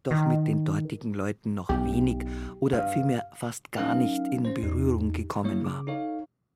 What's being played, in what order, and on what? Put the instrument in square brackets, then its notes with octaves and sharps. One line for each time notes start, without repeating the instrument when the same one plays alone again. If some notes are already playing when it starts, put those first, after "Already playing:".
[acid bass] D#3
[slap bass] B1 [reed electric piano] G4
[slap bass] G2 [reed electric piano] F5
[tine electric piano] F#3 C#4 D#4 A#4 F5
C#4 C5
E2 D#4 G4
F#3 G3 A#3 E4 C#5
C#3 D6
D#4 A4 C#5 F5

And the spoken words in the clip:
doch mit den dortigen Leuten noch wenig oder vielmehr fast gar nicht in Berührung gekommen war.